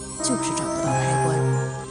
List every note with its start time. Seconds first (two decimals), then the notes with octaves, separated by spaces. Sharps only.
0.20 D#4 E4
0.86 C3 G#5
1.33 A#4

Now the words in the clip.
就是找不到开关。